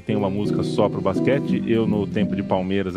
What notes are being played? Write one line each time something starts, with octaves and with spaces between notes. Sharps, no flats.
C3
D#3 F#3 B3 E4
C3
D#3 F#3 B3 E4
G1
F2 C3
G1